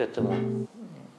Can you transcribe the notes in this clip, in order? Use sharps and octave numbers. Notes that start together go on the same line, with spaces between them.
B2 A3 G4